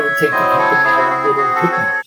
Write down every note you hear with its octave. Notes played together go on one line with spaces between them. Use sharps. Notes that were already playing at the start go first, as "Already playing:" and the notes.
Already playing: C#5 E5
F#3 C4 E4 C5 D#5
C5
A4 C#5
C4 E4 G#4
F#4
G#4
G#4
C4 F#4 G#4
F#4 A4
A4 C#5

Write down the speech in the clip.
would take the company out on little picnic